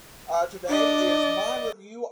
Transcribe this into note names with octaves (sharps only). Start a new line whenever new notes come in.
D4 D5 D#5